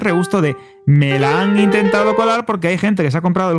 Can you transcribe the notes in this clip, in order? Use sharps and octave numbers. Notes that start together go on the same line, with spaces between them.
G4
G4
A4
A#4
G4
A4
A#4
C5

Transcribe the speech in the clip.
regusto de me la han intentado colar porque hay gente que se ha comprado el